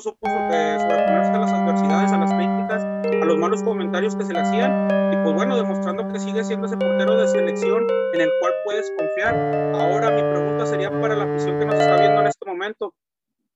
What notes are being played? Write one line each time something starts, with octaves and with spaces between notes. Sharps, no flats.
G#3 G5
F5
F5
D5
D#5
G3 F5
F5
G5
F5
G3 D#5
A#4
G#4
G3 F5
D#5
D5
G3
C5
C5
G#4
A#4
C5
C5
D#5
G4
D#5
D3 F5
D#5
F5
D5
D3
D#5
F5
D#5
F5